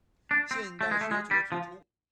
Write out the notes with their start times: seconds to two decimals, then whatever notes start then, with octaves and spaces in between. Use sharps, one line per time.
0.31 D4
0.51 C4
0.81 A3
0.91 G#3
1.01 A3
1.11 G#3
1.31 G3
1.52 F3